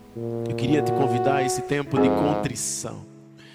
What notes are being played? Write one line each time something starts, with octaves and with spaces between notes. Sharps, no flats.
A#2
F#4
F2 G#2 C4 G#4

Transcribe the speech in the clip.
Eu queria te convidar a esse tempo de contrição.